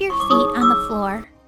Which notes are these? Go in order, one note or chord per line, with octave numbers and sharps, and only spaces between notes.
C#6
D6
D#4 G#4 C#5 C#6 D#6
D6 E6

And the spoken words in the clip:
your feet on the floor,